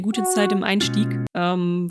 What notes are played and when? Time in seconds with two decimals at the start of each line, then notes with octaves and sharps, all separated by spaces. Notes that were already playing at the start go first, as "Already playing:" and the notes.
0.14 F#4
0.81 B2 G#3 C#4 F4